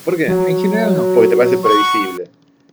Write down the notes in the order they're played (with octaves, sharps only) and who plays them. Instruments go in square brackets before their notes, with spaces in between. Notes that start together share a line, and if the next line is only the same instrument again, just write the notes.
[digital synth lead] F#3
[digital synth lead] F#5 [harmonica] C#6